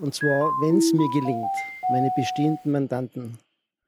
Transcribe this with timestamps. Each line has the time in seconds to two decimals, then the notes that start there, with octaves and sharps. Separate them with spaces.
0.21 G#6
0.41 C6
0.70 E4
0.99 B5
1.25 F5
1.43 G5
1.57 C7
1.83 F#5